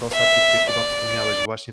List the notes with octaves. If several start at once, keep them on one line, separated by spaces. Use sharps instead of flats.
E5
D5